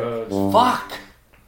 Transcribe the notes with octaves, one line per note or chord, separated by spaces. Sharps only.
G2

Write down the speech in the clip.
boats. Fuck.